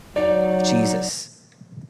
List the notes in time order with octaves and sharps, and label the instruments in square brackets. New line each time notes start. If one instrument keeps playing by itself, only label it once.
[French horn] F#3 [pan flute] D#4 [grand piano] D5